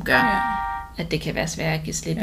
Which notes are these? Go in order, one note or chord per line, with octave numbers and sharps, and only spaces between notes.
G5 A#5 D6 F6 G6 A#6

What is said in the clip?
gør, ja. At det kan være svært at give slip, Ja.